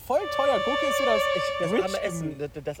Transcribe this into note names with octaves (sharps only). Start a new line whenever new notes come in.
C#5 D5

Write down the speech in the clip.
voll teuer. Gurke ist so das, ich, das arme Essen, das, das